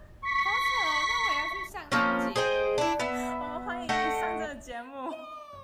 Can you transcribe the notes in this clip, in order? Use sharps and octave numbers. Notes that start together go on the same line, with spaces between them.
C#6 B6
F3 A#3 C4 C#4
G#4 C5 D#5 G5
D4 E4
B3 E5
A3 D#5 F#5 G5